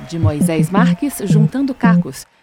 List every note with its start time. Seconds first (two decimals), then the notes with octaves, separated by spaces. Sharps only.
0.23 G2
0.41 F3
0.59 D#3
0.77 F3
1.30 D#3
1.84 F3